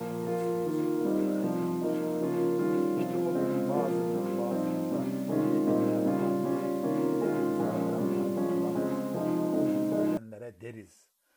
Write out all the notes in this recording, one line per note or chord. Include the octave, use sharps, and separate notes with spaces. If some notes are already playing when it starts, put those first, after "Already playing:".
Already playing: A#2 F3 A#3
F3 A#3 F4
D#3 A#3 F4
G3 C4 D#4
C3 F3 C4
F3 A#3 D#4
C#3 F3 A#3 C#4 F4
D#3 G3 C#4 F4
C3 F3 C4 F4
C#3 G#3 C4 F4
F3 A#3 F4
G3 C4 F4
F3 C4 D#4
C3 G3 C#4
C3 D#3 G#3 C#4 F4
A#2 G3 C4 D#4
C#3 G3 C#4 F4
G3 C#4 F4
C3 D#3 A#3 C#4 F4
D#3 G#3 C#4 F4
A#2 F3 G#3 C#4
C3 G3 C#4 F4
F3 G#3 C#4 F4
C#3 G#3 C4
C3 F3 G#3 D#4
C#3 G#3 C4 D#4
F3 G#3 D#4